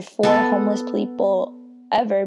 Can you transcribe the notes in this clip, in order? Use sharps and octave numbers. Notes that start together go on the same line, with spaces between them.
B3 A4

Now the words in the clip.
for homeless people ever